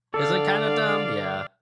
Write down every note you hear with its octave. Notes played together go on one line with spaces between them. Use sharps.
D3 A4 D5 F5